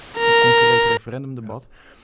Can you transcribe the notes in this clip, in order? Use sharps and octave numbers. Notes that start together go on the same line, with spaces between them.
A#4